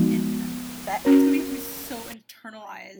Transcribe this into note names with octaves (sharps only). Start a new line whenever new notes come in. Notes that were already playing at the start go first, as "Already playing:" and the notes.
Already playing: F3 G#3 B3 D#4 F#4
C#4 F#4 A#4 C#5